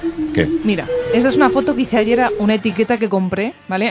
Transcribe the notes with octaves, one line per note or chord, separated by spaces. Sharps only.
E4
D#4
D#4
E4
B4
A#4
F#4
G#4
A#4
G#4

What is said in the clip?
¿Qué? Mira, esta es una foto que hice ayer, una etiqueta que compré, ¿vale?